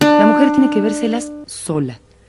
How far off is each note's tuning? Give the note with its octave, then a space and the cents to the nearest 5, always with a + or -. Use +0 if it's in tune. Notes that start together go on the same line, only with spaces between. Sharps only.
D4 +20